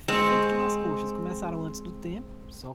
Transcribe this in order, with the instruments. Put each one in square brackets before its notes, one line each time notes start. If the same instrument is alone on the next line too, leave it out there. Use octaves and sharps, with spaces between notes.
[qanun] G#3 C#6 [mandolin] C4